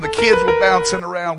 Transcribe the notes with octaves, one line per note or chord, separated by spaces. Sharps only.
A4
A#4
B4
A#4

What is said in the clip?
The kids were bouncing around.